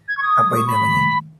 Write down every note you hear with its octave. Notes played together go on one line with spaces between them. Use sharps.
G#6
C#6
D#6
C#6
B5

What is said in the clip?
Apa ini namanya ini?